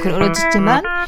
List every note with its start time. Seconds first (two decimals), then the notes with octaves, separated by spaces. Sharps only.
0.21 E3
0.36 E4
0.59 E3
0.84 F4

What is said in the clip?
그렇지만